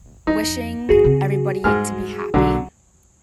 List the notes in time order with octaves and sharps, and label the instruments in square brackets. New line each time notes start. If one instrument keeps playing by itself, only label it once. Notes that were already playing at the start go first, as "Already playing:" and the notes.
[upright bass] F2 [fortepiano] D#4
[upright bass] G1 F2 [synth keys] F#4 G#4
[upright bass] C#3 C4
[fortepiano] G#2 G#3 F6 [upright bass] G3
[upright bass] B1 [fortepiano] D3 F#3